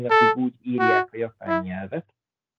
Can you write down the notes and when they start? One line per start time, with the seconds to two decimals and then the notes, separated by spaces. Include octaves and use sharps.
0.10 A4
0.79 F#4
1.47 E4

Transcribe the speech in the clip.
napig úgy írják a japán nyelvet,